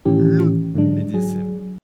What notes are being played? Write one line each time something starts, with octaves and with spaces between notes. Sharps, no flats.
A2 D#3 E3 C#4 G4
G#2 D3 F#3 G#3 D4
F#3 G#4